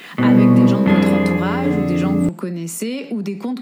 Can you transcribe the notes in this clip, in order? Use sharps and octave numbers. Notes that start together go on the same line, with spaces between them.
C2 B2
F2 D4 G#4
D3